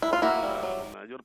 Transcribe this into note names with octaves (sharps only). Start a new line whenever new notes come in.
E4
F4
A#3 E4 F#4
G3
F#3